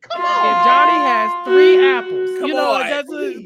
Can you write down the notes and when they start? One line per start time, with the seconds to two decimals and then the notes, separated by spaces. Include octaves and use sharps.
0.17 F4
1.47 F#4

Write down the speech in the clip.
Come on. If Johnny has three apples, Come you know, on, that's please.